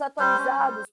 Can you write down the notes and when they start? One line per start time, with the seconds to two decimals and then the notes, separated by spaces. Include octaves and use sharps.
0.20 G3 C5
0.38 C#4
0.57 G3